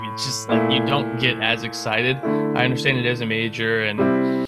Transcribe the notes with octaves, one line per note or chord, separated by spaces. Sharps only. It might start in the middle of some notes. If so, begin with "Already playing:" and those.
Already playing: A2
A#2 A3 E4
D3 A3 E4
C3 G3 C4 E4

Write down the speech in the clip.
It's just like you don't get as excited. I understand it is a major, and